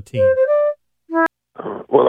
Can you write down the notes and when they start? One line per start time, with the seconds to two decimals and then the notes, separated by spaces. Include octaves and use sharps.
0.16 C5
0.35 C5
0.46 D5
1.10 E4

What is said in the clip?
team. Well,